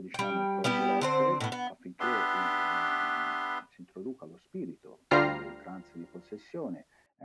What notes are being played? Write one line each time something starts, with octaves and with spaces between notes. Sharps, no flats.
G3 G5
G3 B3 E4 G4
D3 C4 C5
A2 B3
B3
B3 D4 G4 B4 E5 C6
D2 G3 F4 A#5 F6 C7